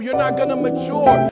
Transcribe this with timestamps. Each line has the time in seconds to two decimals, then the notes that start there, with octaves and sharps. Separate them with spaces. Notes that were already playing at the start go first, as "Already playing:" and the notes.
0.13 C3 D5 F#5
0.29 C4
0.45 E3
0.60 E3
0.76 C4
0.92 A3
1.06 C3 E5 G5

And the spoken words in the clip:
You're not gonna mature.